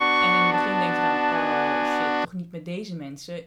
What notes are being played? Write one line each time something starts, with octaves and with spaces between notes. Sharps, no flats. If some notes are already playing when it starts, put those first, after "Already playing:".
Already playing: B3 D4 F#4 C#6
A5
G#5